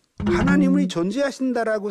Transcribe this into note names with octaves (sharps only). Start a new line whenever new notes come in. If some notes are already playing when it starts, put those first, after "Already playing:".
G#3
F4
F#3
E3
F#3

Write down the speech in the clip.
하나님이 존재하신다라고